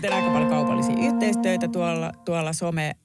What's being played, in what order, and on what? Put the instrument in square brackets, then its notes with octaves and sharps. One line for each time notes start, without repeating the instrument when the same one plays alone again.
[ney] A#3 [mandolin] C5 A5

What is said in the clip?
teen aika paljon kaupallisia yhteistöitä tuolla, tuolla some,